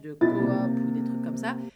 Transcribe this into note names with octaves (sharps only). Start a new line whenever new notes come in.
B1 E4 A6
C3 A#3